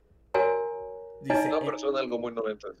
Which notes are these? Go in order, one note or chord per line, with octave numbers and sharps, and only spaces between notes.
F#4 A#4 C#5 G#5 A#5
D#4 E4 C#5 D#5 G#5 A#5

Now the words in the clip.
Dice, no, pero son algo muy 90.